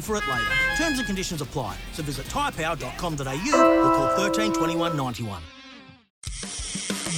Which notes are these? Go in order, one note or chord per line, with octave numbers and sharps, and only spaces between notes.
G#4
G#4
C5
G#5
E4 C5 D5 B5 E6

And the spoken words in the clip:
for it later. Terms and conditions apply. So visit tyrepower.com.au or call 13 21 91.